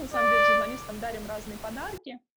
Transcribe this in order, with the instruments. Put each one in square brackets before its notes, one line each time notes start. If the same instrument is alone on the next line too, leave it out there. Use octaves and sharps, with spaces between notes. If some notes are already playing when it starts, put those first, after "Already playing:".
[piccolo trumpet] D5